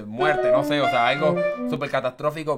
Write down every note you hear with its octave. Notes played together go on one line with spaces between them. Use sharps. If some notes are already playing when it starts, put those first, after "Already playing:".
F#4
D#5
D4
F5
F3
D5
B3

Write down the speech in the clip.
¿Muerte? No sé, o sea, algo súper catastrófico.